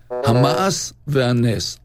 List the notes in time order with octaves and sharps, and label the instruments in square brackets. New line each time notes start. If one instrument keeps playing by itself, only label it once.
[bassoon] B2
C#3
B2